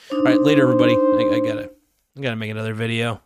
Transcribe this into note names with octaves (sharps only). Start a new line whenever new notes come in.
D4 D#4 C5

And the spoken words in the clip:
All right, later, everybody. I, I gotta, I gotta make another video.